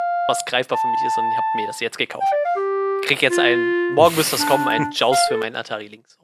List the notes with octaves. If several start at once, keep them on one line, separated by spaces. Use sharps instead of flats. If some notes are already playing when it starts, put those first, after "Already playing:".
Already playing: F5
A5
G5
D5
F5
G4
F4
D4
F5
A4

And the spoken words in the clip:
was greifbar für mich ist und ich habe mir das jetzt gekauft. Ich kriege jetzt ein, morgen müsste das kommen, ein Joust für meinen Atari-Link.